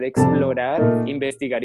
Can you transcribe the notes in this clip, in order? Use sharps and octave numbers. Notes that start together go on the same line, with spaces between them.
F2 C3 G3 D4 A4
A#2 A3 D#4 A#4